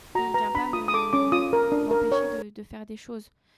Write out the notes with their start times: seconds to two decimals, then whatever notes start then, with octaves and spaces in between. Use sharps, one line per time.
0.15 F#4 A#5
0.34 B4 A#5
0.55 D4 B5
0.73 F4 D#6
0.88 D#6
0.94 A4 D6
1.13 C#4 D6
1.32 F4 D#6
1.53 A#4
1.72 D4
1.91 A#4
2.12 C#5